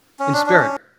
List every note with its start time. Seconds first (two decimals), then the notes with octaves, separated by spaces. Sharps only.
0.19 C#4
0.33 D4
0.46 D4
0.59 C#4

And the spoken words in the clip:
in spirit,